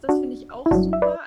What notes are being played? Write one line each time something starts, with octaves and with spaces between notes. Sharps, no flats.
D4 F#4
E4
G1 G2 F#3 D4 F#4
E5
B4 D5